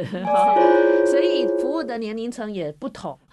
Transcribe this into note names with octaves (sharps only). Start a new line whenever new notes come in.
D5 G#5
E4 F4 G#4 C5 C#5 B5